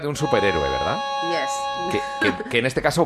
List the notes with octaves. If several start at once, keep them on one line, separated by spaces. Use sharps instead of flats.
C#5 G#5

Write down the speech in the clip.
de un superhéroe, ¿verdad? Yes. Que, que- que en este caso